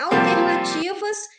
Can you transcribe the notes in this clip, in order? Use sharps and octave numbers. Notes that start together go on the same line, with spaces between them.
C3 F3 G3 A#3 C4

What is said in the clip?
alternativas